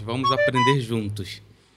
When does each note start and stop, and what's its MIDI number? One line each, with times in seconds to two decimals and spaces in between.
0.24 0.32 85
0.37 0.48 74
0.55 0.71 83